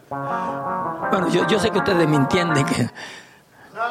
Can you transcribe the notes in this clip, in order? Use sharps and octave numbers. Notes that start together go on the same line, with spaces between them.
C#3
F#3 A#3
C#3
F#3 A#3
E3
G3 C4 D#4 G4
E3
G3 C4 D#4 G4
F3
A#3 C#4
F3
A#3 C#4
G3
A#3 D4 F4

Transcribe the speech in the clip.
bueno, yo, yo sé que ustedes me entienden que